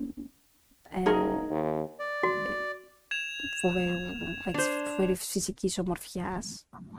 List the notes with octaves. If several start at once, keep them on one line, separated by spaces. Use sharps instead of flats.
F#1 D#4 G#4 A#4
D#2
D5
F#4
G#6 E7 F7
D4 C5